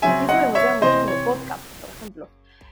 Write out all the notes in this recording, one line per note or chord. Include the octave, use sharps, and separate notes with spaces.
C#3 F#3 C4 E5 G#5
D#5 F#5
C#5 E5
C3 E3 C4 C5 D#5
C#5